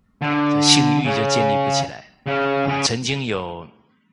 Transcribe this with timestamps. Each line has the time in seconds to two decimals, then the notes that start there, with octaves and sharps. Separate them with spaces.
0.22 D3
1.05 C#3
2.26 C#3
2.68 C#3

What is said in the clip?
这信誉就建立不起来。啊，曾经有